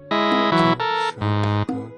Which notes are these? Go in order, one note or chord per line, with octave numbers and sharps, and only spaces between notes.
G#3 E4 D#5
E3 F#3 E4
A4 A#4
G#2